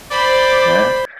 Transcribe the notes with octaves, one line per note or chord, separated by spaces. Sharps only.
C5 D5 B5